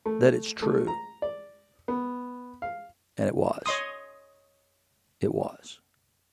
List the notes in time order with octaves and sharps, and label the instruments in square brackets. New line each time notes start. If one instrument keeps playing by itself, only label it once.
[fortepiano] A3
A3
A#5
D5
B3
F5
[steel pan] C#5 D#5 C6 D#6